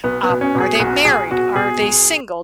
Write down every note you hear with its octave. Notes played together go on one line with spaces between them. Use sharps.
B1 B3
B3
B2
C#4
B2
G#4
G#4
B1 F#4
B1 G#4
B2 F#4
B2 G#4
B1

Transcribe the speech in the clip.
Um, are they married? Are they single?